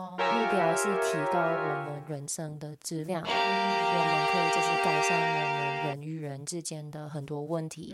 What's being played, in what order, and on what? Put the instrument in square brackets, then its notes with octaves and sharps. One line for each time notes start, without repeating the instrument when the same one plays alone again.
[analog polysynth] F4 G4 A#4 C#5 E5 G#5
[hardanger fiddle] A#3 G4